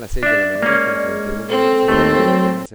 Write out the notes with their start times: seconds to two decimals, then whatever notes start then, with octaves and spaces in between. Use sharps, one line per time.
0.23 D4 D5 E5
0.63 G#3 A#3 C#4
1.48 C4 A4
1.88 D#2 A3 C4
2.19 F#3